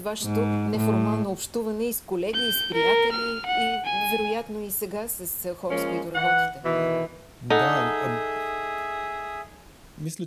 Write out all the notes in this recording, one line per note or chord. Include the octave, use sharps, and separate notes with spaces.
G#2
A2
G6
A#4
F6
F#5
G#5
F3 G#3 A#3 C#4
E3 F#5
B2 D#3 E3
D#4 G#4 A4 E5 F#5 D#6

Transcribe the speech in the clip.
вашето неформално общуване и с колеги, и с приятели, и вероятно и сега с хора, с които работите. Да, а, мисля,